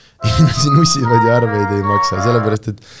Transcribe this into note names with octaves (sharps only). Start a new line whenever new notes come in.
F4 C5 E5
D#6
A#4 A#5
A#3
C#5 A#5 C#6
C4 E4 F4 C#5 D5 F5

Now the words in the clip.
inimesi nussivad ja arveid ei maksa, sellepärast et